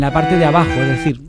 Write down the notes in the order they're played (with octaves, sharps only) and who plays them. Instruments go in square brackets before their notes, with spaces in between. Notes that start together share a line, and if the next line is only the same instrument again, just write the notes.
[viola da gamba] E3 [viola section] F#5
[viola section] G5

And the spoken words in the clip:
la parte de abajo, es decir,